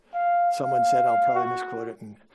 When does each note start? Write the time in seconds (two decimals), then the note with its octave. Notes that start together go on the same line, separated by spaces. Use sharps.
0.14 F5
0.64 F5
1.35 F#4